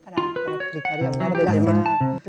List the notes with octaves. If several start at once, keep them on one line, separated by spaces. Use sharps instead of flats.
F4
B4
F#4
C#5
F#5
C3
F#3
G4
G#2
G#2
A5
C3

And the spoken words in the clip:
para, explicar y hablar de temas